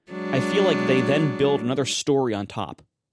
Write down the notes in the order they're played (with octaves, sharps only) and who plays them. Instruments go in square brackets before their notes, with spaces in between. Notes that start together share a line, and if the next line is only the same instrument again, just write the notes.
[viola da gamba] F#3 G#3 D4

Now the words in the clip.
I feel like they then build another story on top.